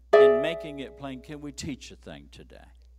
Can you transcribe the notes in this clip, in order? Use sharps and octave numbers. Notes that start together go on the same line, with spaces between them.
G#4 D5 E5